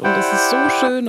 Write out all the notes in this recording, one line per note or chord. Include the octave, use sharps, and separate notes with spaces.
E4 G4 C5 D5 F#5 G5